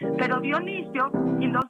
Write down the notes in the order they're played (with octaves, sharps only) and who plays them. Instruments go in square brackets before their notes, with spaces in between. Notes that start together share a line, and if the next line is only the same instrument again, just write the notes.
[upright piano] C#3 E3 G3 A#3
C2 C3 E3 G3 B3